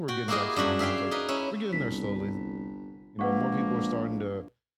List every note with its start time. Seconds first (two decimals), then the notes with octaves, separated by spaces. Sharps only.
0.08 F#4 G5
0.28 A#3 E4 G4 G#4 A#4 D#5
0.56 F#2 D4 F#4 B5
0.79 G#4 E5 F5 G5
1.11 D#4 A#4 B4
1.29 C#4 E4
1.73 G1 C2 B6
3.19 A#1 G#3 A#3 B4 F#5 C#6